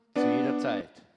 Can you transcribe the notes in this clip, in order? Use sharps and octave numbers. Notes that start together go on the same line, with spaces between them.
B3 D4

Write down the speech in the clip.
zu jeder Zeit,